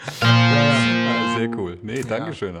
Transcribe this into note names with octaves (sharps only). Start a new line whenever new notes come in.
A#2 C5 F5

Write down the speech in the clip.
Ja, ja. Ah, sehr cool. Nee, Dankeschön ja.